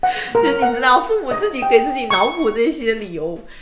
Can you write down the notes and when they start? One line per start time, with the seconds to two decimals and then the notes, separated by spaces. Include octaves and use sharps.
0.03 F#5
0.35 A#4
0.62 F#5
1.31 D#5
1.62 G5
2.10 C#6